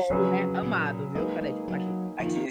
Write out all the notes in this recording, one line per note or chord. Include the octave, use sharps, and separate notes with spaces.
F2 C#3 F#3 C#4 G#4 B4
A#2
G#3 A#3 D#4 G#4 B4
G#3
F#3
D#3 F3 A#3 F4